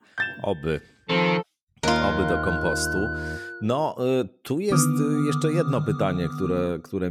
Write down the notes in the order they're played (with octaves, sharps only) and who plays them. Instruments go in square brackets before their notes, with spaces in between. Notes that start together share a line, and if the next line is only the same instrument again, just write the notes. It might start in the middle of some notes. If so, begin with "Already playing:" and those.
[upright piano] G6 A6 E7
[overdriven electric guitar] D#3 [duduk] F3 [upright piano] C4 [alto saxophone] A4
[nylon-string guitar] D#2 [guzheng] F4 A#4 [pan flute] F#6
[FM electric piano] D3 D#3 B3 D6 D#6 F6